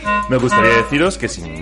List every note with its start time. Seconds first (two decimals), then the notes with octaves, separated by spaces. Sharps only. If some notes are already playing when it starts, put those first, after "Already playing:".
0.05 G#3
0.51 G#3
0.61 F#3
0.70 G#3